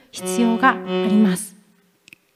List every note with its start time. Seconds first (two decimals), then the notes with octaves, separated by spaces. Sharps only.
0.19 F#3
0.86 F#3